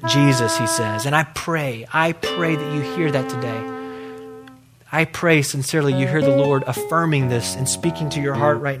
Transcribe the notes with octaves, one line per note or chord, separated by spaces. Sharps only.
E4
C4 A4 C5 D5
F#3
C#4
A5
G#4
F#2
E2
A#2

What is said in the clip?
Jesus, he says. And I pray, I pray that you hear that today. I pray sincerely you hear the Lord affirming this and speaking to your heart right